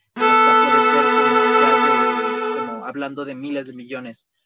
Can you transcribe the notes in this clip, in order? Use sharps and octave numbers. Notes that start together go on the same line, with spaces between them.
B3 A4